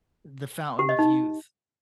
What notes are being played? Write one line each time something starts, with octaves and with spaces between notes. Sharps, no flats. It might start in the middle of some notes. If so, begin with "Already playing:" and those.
G4
D#5
D#4